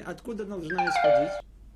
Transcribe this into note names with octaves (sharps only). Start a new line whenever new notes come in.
G6
G5
F6
F5
D5